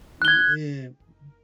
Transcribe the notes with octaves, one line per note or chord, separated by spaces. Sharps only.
F#6 G#6 G7